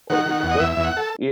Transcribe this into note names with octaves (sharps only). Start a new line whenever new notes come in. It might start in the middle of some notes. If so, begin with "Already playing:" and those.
D#3 F#5
D#3
E2
D#5
E2 E5
E2 E5
F#5
A4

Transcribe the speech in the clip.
orgullosos. Y